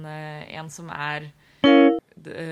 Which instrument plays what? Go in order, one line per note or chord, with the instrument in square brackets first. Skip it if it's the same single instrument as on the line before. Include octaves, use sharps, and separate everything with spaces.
[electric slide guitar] C#4 [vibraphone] E4 A#4 F5